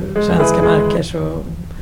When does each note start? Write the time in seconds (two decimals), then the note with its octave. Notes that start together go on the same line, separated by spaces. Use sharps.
0.16 G#3
0.39 E4 G#4 B4
0.63 G#3